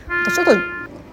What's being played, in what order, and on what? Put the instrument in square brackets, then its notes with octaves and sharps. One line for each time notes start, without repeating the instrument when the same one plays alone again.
[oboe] F4